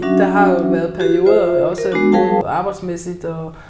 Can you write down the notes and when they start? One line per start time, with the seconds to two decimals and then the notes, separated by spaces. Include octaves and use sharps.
0.02 F#3 C#4 D4 F#4 E5
1.00 F#4 G4
1.26 F4 C5 E5
1.78 A#4
1.92 G#3 B3 D4 F#4
2.12 G3 G#4 A#4 F5 G5 A5